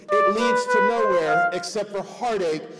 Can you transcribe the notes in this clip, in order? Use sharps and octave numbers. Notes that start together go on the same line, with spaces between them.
D5
B4
B4
C5
F5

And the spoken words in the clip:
It leads to nowhere except for heartache,